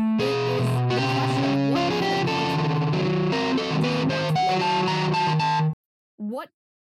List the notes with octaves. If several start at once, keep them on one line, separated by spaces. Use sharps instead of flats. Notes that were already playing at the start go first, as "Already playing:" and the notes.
Already playing: A3
B2 G#4
B2
F#4
C#3 G4
C#4
F3 F4
G#4
G4
C#3
A4
D#3
F#3
C4 A#4
A4
D#3
B4
D#3 C5
F#5
F#3
A5
D#3 A#5
A5
D#3
A5